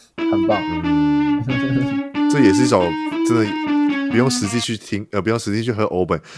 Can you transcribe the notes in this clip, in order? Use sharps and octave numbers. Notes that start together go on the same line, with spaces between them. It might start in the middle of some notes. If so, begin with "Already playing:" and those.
E4
D#4
D4
C#4
D4
D#4
E4
D#4
D4
C#4
B3
A#3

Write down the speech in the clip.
很棒。嗯，这也是一首真的 不用实际去听，呃，不用实际去喝 Oben，